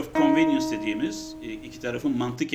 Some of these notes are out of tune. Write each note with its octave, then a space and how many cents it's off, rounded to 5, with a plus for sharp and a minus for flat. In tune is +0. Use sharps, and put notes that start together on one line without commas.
D#4 +20